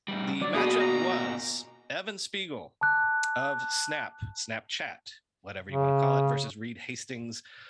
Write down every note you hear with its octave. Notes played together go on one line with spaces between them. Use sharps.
A2 G3
F#3 D5 D6
B2 A#3 D4 F#4 G#4 B5 D#6
A#5
A5 D6 F#6
C#3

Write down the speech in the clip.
the matchup was Evan Spiegel of Snap, Snapchat, whatever you want to call it, versus Reed Hastings